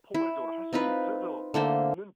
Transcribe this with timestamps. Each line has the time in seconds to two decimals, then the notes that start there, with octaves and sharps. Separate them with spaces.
0.14 E4
0.73 C4 D#4 F4 B4
1.54 D3 A3 A#3 C5